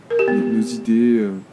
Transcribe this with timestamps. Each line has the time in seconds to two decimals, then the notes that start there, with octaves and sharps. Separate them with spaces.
0.10 A#4
0.19 G4
0.28 B3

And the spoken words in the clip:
des- nos idées, euh,